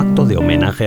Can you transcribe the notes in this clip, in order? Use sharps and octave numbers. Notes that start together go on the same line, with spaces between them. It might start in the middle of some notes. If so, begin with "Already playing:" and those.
Already playing: B2 G3
C2
C2 D4